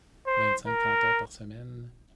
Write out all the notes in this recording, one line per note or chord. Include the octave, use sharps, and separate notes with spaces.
C5
A#4